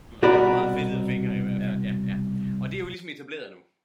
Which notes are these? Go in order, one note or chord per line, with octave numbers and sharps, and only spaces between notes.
C2 B2 F#4 A#4 D5 B5